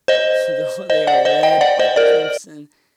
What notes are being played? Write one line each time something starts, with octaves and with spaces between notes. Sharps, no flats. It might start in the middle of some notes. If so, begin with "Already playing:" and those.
C5 D#5
C5 D#5
D5 F#5
C5 D#5
D#5 G5
D5 F#5
C5 D#5
A#4 D5